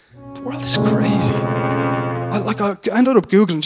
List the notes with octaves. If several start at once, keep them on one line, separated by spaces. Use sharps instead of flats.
B2 C#4
F2 C#3 G#3 A3